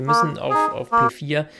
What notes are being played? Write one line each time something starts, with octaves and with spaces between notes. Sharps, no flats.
A#3
D#4 G#4
A#3